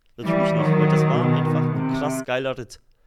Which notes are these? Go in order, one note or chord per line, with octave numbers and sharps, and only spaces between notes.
E3 G3
D#3 F#3
B2 D#3
B2
C3